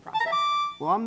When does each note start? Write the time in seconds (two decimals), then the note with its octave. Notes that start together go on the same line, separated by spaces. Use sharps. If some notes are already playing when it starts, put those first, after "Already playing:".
0.14 A5
0.20 A#5
0.26 E5
0.32 D6